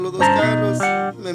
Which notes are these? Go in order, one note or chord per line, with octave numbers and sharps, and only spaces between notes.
G2 C#4 C5 A5 A#5
B2 D#4
G3 F#5